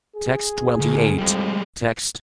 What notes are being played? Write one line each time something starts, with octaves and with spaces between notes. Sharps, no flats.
G#4
D2
F2 G3 G#3